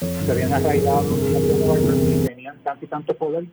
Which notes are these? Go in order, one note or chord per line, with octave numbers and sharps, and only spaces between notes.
F2 C#5
G1
A#4
C3
G1 G#4
A#4
F2 G#4
G1 A#4
G#4
C3 A#4
G#4
E2 A#4
G3 G#4
A#4
E2 G#4
A#4
C3 G#4
A#4
E2 G#4